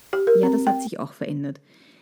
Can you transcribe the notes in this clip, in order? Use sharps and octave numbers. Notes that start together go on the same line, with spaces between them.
G4
A#4
C4
G5